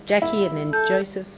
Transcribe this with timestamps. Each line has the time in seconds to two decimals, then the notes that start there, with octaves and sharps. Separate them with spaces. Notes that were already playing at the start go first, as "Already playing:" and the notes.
0.22 E4
0.73 A4 G6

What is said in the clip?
Jackie, and then Joseph.